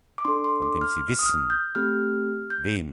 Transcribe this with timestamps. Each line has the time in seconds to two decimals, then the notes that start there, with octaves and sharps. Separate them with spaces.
0.18 D6
0.25 D4 A4 C6
0.44 C6
0.62 D6
0.81 F6
1.19 D#6
1.26 F6
1.50 G6
1.75 A3 C4 G4 F6
2.50 G6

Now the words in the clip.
von dem Sie wissen, wem